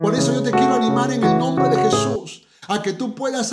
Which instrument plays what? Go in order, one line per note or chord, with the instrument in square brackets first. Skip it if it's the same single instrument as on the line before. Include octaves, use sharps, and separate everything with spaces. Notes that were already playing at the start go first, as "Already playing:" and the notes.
Already playing: [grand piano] E3
C#3
A3 F#4
C#3
E3 F#4
C#3 F#4
F#4
A2 G#4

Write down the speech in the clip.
Por eso yo te quiero animar en el nombre de Jesús a que tú puedas